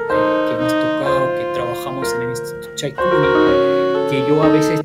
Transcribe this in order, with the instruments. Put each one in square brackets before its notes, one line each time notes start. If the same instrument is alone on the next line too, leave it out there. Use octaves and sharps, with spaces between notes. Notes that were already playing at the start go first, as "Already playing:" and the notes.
Already playing: [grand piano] A4 A#4
[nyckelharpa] D#4 [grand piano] C5
[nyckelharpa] D#4
[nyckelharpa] F4 [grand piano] C5
[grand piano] A#4
[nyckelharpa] F#4 [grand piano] C5
[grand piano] A#4
A#4
D#4
C#4
[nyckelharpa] A4
[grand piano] D#4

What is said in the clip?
eh, que hemos tocado, que trabajamos en el Instituto Chaikuni, que yo a veces